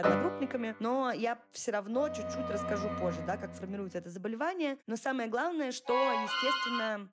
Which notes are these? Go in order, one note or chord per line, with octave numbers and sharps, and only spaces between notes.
G2 D4 B4 D#5 E6 F#6
F2 B3 D#5
C#5 F#5 G#5 B5
C6 D#6 F6 F#6